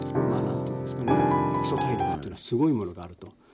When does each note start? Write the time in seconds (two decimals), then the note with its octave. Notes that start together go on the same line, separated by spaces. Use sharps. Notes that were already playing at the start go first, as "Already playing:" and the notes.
Already playing: F2 C3 D#3 G3 D4 G5
0.15 F2 C3 D#3 G3 D4
1.08 F2 C3 D#3 G3 D4 G#5
1.20 G#5
1.31 B5
1.54 B5
1.78 G#5
2.00 G5